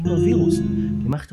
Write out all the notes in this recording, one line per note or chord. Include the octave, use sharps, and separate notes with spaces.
F#2 D#3 F#3 F4
F4
E4
E4
F2 C3 D#3 G#3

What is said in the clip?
עם הווירוס, כי מערכת